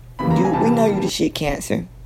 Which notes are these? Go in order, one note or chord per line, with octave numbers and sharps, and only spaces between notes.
C#3 E3 G3 A#3 B5
A#5
G#5
C3 E3 G3 A#3 A5
D#3 G3 A#3